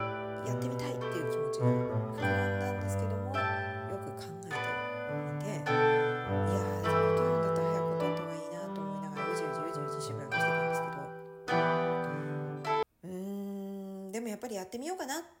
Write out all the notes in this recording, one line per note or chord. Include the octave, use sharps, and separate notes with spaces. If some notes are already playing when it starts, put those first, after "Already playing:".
Already playing: A2 E4 G4 B4 D5
B2
A3 E4 G4
B2
A2
G2 D4 B4 G5
G2
A2 G4 E5 A5
A2 B3 D4 B4
D3
B2 B3 D4 A4 G5
G2
E3 A3 G4 B4 E5
D4 B4 D5
G3
E3 A3 E4 G4 E5
D3
A2
E3 G4 B4 G5
E3 B3 G4 D5 G5
D3
E4 A4